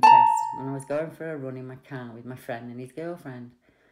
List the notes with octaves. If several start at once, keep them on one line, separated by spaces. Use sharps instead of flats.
A5 A#5